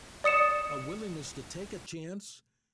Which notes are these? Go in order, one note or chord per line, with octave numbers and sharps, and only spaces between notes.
D5 D#6 C#7 E7